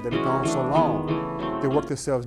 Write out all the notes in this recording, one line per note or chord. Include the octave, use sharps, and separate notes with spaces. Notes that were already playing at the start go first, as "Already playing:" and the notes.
Already playing: B3 B4
E3 G#3 C#4 F#4
E3 A3 D4
D#3 G#3 B3
C#3 E3 A3
C#3 F#3 A3 C4
A#3 C#4 F4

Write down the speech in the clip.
they've been gone so long. They work themselves